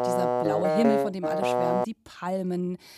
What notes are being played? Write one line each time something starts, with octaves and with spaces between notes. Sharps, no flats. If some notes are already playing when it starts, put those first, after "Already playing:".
Already playing: B2
G#2
D#3
C#3
D#3
B2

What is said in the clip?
Dieser blaue Himmel, von dem alle schwärmen, die Palmen.